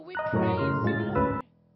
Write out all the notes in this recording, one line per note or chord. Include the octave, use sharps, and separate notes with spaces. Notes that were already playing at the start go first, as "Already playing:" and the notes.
D#5 A#5 F#6
F#2 A2 F#3 A#4 C#5 A#5
C#3 C6 F6
A2 G#3 F4 A6
G#2
D2 C#4 B4 E6